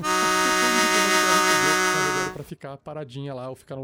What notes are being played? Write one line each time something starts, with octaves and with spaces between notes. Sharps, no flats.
F#3 D#4